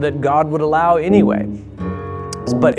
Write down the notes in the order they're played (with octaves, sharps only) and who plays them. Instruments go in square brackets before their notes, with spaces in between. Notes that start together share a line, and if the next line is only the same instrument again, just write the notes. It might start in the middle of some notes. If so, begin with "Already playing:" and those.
Already playing: [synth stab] F#2 [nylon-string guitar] D#3
[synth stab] G#2
[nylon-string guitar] F#2 C#3 F#3
[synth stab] B2